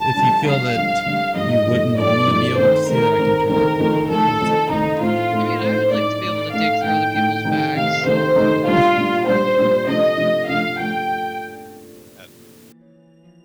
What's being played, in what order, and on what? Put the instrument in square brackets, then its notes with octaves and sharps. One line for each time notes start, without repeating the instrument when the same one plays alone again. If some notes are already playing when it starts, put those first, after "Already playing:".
Already playing: [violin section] A5
[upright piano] F2 D3 G3 D4
[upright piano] F2 D3 G3 D4 [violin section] F5
[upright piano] F2 D3 G3 D4
F2 D3 G3 D4
[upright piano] G2 F3 A3 D#4 [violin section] D#5
[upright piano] G2 F3 A3 D#4
[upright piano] G2 F3 A3 D#4 [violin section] D5
[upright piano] G2 F3 A3 D#4
[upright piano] D#3 A3 C4 [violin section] C5
[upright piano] D#3 A3 C4 [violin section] A#4
[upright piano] D#3 A3 C4
[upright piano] D#3 A3 C4 [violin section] A#4
[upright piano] F2 D#3 A3
[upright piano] F2 D#3 A3 [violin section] A4
[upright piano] F2 D#3 A3
[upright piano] F2 D#3 A3 [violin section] D#4
[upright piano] A2 A3 C4 D#4 [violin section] F4
[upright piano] A2 A3 C4 D#4
[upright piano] A2 A3 C4 D#4 [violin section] C5
[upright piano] A2 A3 C4 D#4 [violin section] D5
[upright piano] A2 A3 D#4
[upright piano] A2 A3 D#4 [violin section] F5
[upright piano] A2 A3 D#4 [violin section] G5
[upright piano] A2 A3 D#4
C3 D#3 A3 D#4
[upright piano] C3 D#3 A3 D#4 [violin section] F5
[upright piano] C3 D#3 A3 D#4 [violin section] C5
[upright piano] C3 D#3 A3 D#4
[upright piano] A#2 G3 D4 [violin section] F4
[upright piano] A#2 G3 D4
[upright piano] A#2 G3 D4 [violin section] C5
[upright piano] A#2 G3 D4
[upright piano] C3 F3 A3 D4 [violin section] D#5
[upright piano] C3 F3 A3 D4
[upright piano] C3 F3 A3 D4 [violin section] F5
[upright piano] C3 F3 A3 D4 [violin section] G5